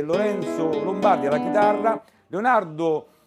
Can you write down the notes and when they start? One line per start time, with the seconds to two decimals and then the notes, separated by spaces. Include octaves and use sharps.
0.12 G#3 B3
0.42 G#3 E4
0.58 D4
0.73 G#3
1.02 B3 D4
1.32 B3
1.46 D4
1.62 G#3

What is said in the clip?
Lorenzo Lombardi alla chitarra, Leonardo